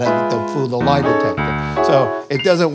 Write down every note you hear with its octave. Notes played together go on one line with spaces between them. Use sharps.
G#3 F4 G#4 B4 E5
E2
C#4 D#4 G#4 A4 C#5
D2
E4 F#4 G#4 C#5
C7 F7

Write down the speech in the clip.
it, they'll fool the lie detector. So it doesn't